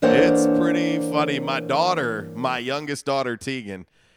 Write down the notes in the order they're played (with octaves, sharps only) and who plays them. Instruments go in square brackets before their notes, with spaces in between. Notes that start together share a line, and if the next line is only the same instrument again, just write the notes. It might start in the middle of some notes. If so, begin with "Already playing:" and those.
[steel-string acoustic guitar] E3 A#3 D4 C5 C#5 F#5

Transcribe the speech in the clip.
It's pretty funny. My daughter, my youngest daughter Tegan,